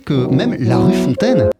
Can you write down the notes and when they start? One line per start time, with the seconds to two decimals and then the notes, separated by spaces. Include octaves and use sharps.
0.09 E2 C3 D#3 F#3
0.64 F#3 B3 E4
1.19 A3 F4 G#4 C5